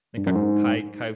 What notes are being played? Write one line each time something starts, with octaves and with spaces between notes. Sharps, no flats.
G2
F#2
G#2